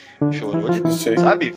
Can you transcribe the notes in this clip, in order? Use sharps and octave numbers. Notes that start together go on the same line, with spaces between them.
D3 D4
E3 E4
F3 F4
E3 E4
F3 F4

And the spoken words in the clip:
Chorou de. Sabe?